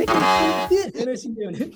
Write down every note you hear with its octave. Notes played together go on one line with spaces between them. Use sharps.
A2
G#2
F#2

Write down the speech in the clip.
やんって話だよね。